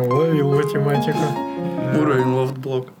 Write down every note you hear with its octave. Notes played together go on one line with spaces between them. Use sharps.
F#4 C6
F#3
G#4
G#3
A#3 G#5
F4 G#5
C#4 A#5
F3
D#4
F#4
C4 A#5